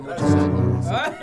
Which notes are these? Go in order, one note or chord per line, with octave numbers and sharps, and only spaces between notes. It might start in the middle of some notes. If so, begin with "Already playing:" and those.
F#2 D3
B2